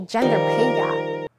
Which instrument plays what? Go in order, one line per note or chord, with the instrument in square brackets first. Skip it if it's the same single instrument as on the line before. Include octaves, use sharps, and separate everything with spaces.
[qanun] D#3 F3 G3 [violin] A#4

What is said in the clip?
gender pay gap,